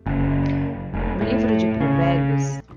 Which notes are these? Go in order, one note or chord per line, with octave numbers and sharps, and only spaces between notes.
F#1
F1
A2
C#3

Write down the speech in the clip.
No livro de Provérbios